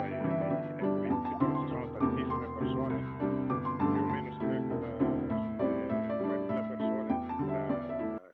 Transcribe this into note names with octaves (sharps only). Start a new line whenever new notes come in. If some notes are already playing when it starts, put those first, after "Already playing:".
Already playing: G1 G5
E5
G2 E3
E5
D5
G1 E5
G2 G3 D4
E2 A5
A5
D3 C4 E4 C6
C6
E1
E2 C3 A3 D6
E1 C6
D2 C3
C2
C3 G3 D4
G1 D6
C6
G2 D3 A3 A5
A5
D2 A5
C3 A3 E4
E1
D2 D3 C4 E4
A2 E5
G3 C4 E4 D5
A2 E5
D5
G3 D4
D5
A2 E5
A3 E4 E5
E2 G5
A5
D3 G3
E5
E2 D5
E5
A3 E4